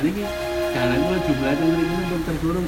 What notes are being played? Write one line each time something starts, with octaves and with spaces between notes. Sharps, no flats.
F4 D#5 G#5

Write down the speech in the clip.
ini dana kalau jumlah yang ngeri ini pun tergurung